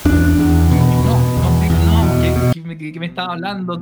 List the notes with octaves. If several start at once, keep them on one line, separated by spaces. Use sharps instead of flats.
E2 D4
E2
B2
B2
E2
E2
B2
B2